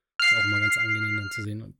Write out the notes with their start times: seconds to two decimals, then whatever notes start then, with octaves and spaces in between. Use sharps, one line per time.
0.19 F6 C7